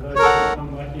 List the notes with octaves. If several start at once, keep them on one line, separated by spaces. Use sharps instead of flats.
A4 A#4 C#5 F#5 A#5